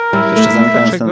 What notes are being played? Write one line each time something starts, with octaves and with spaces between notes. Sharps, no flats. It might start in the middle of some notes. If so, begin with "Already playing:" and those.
Already playing: A#4
G3 E4
A3 E5